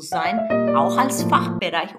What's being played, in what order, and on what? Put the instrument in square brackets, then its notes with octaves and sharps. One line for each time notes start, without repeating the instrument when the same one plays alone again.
[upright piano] F#5
F5
E5
A#2 G3 A#3 D#5
D5
A2 F3 A#3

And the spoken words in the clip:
sein, auch als Fachbereich